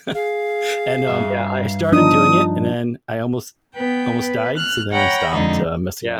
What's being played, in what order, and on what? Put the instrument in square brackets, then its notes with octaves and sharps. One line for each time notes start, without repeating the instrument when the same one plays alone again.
[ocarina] G#4 [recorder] F5
[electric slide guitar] G2 E3 E5
[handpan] F3 D4 D#4 [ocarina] B3 [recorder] D#6
[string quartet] B3 B4 G5
B4
F6 F#6
C#5 F#5 G5 A#5 B5
F2 D3 G#3 D#4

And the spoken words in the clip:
and um, Yeah, I I started doing it, and then I almost almost died. So then I stopped uh, messing Yeah.